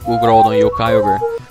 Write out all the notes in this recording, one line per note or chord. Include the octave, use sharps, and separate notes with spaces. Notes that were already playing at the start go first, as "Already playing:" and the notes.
F5
G5
B4
C#6
C5
G#5
A#4